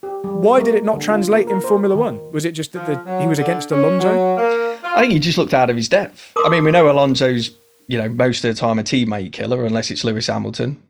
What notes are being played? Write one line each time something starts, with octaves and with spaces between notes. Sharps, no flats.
G4
G3
A#3
D3
F4
A#3
A#4
C5
D#3
F3
F#3
D3
C#4
F#3
A#3
F4
A#4 A5 C6 D6 D#6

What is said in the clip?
why did it not translate in Formula One? Was it just that the he was against Alonso? I think he just looked out of his depth. I mean, we know Alonso's, you know, most of the time a teammate killer, unless it's Lewis Hamilton.